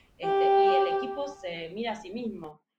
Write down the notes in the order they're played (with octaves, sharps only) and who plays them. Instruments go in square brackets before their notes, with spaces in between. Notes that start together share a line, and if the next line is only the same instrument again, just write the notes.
[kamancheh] G4